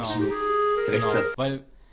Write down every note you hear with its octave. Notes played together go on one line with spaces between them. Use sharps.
D#4
G4
G#4
A#4
G#4
A#4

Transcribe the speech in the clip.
absolut Genau, gerechtfertigt. weil,